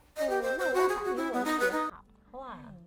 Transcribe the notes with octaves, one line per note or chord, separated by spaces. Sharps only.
D#5
G4
C5
C5
F#4
G#4
F#4
E4
B3
D#4
B4
D#4